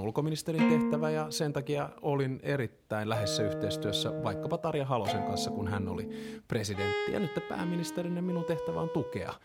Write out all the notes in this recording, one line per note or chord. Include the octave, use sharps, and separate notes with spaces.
A#3 C5
D#3 D#5
D2 B3 F5
G#4
G#4
D#4
B4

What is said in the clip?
ulkoministerin tehtävä ja sen takia olin erittäin läheisessä yhteistyössä vaikkapa Tarja Halosen kanssa, kun hän oli presidentti. Ja nyt pääministerinä minun tehtävä on tukea